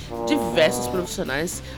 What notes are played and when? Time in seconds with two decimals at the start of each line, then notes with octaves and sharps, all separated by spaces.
0.10 A#2
0.52 B2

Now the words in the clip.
diversos profissionais